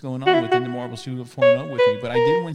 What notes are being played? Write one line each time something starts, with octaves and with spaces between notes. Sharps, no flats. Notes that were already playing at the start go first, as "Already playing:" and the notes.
F#4
E4
F#4
C#5
B4
A#4